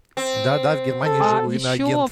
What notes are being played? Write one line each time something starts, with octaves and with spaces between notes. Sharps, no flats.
C4
A4